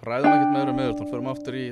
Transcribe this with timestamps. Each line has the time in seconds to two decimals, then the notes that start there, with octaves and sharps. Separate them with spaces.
0.24 D4 G5